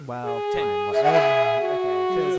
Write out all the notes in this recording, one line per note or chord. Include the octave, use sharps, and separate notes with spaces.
G#4
G#4 E5
F#5
E5
F#4